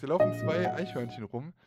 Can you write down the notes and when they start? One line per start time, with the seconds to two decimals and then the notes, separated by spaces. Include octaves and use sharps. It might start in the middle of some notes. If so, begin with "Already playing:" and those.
0.19 A#1 D#5
0.42 A2 F#3
0.65 F#5